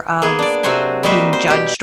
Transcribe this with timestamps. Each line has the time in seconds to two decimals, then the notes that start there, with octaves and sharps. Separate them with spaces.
0.22 A#3 B3 G#4
0.39 D4 D5
0.63 C3 F#3 C4 F#4 C5 G#5
1.03 G3 A#3 D#4 F#4 C5 E5
1.33 C5
1.48 B2 G4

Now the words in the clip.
of being judged